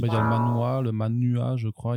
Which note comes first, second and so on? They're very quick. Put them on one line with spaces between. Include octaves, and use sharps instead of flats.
E3 D4 G#3 C#3